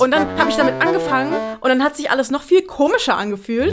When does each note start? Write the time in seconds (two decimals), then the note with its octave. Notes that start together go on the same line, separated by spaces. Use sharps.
0.15 F#2 G3 G4
0.37 A3 E4
0.60 C3 E4
0.83 E3 E4
1.06 C3 D4
1.30 A3 D4